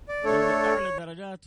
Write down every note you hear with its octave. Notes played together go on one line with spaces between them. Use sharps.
D5
A3 D4 A4 C#5
C#5